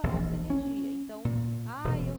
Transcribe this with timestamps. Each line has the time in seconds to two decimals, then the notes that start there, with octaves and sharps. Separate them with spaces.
0.03 E1 A#1 E2
0.50 C#4
1.25 A#2
1.84 E1 B2